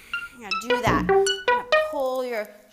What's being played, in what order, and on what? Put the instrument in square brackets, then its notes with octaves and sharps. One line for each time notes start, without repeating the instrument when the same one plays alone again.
[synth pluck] F6
E6
B4
B1
G4
F#6
B4
D#5